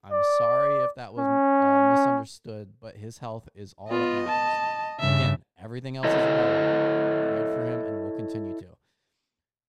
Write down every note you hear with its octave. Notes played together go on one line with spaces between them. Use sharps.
D5
C#4
B3 F4 D#5
A5
G2 C#3 E5
E4 A4 C#5 D#5